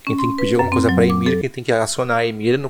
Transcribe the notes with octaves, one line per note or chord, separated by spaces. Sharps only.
C#4
C6
B4
F#2
C4
F#3
D6
A4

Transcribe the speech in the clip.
Quem tem que pedir alguma coisa pra Emir, quem tem que acionar a Emir, no